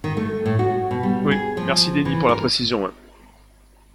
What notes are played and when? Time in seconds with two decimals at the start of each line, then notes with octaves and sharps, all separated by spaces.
0.04 D#3
0.17 A3
0.46 A2
0.59 F#4
0.91 B2
1.03 G3
1.31 G#4
1.57 F3
2.05 E3
2.29 A#4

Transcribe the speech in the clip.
Oui, merci Denis pour la précision.